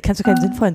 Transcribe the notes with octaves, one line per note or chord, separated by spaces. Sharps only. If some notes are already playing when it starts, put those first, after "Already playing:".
B3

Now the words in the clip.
kannst du keinen sinnvollen